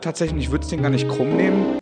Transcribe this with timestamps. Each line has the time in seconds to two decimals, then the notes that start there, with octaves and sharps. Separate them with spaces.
0.28 A1 D2 G2 D#4
0.78 C3 D#4 G#4
1.31 C2 A3 C4 D4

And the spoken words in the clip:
tatsächlich, ich würde es denen gar nicht krumm nehmen,